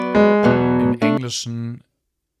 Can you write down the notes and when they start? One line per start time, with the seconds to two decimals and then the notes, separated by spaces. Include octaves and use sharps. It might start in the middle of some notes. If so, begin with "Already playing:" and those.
Already playing: F#3 B3 F#4 B4 D5
0.15 G#3
0.43 E2 B2 F#3 B3
1.02 A3 D4